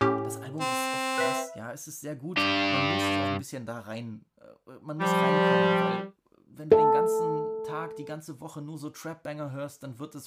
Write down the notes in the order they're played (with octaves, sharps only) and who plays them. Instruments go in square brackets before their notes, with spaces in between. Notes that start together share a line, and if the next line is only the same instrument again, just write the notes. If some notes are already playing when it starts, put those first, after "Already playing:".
[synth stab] A2 C#4 G4
[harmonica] C4
[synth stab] B4 E5
[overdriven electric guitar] G2 G4
[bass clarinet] F3 [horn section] G3
[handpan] A4